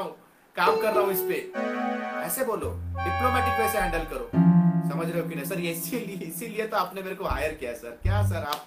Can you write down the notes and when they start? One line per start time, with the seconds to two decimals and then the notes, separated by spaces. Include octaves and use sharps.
0.66 A4
0.94 F#4
1.53 A3 B3 C#5 D#5 F#5 G5
2.64 F2
2.97 C#5 G5
3.79 D#1
4.33 E3 F3 C#4 F4
7.30 D#4
8.05 G2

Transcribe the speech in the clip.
हूँ, काम कर रहा हूँ इस पे। ऐसे बोलो डिप्लोमेटिक वे से हैंडल करो। समझ रहे हो कि नहीं? सर इसीलिए इसीलिए तो आपने मेरे को हायर किया, सर। क्या, सर, आप